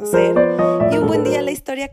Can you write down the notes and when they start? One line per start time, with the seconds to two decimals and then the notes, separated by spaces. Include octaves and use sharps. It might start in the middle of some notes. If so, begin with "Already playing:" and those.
Already playing: G#3
0.13 F3 A#4 C5
0.36 B3 C5 D5
0.58 F3 C#5 D#5
0.80 A2 D5 E5
0.92 A#4
1.02 A2 A4
1.14 A4 B4
1.25 F#3 A#4 C5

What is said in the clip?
hacer y un buen día la historia